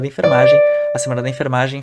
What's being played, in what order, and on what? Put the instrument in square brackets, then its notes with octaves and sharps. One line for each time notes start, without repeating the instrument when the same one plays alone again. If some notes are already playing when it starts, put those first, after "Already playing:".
[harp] D5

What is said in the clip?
da Enfermagem. A Semana da Enfermagem